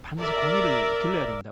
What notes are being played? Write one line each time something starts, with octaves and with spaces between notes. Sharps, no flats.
A#4 D5 E5